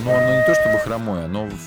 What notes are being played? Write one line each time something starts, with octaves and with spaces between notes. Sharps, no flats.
D#5